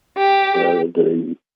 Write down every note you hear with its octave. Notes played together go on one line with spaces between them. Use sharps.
G4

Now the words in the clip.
uh, the